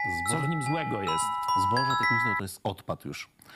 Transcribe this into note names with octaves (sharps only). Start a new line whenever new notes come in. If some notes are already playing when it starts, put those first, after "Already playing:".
Already playing: G#5 B6
E6
G#5
B5 E6
B5
G#6
E6
B6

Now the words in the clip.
Co Zboże- w nim złego jest? Zboże techniczne to jest odpad już.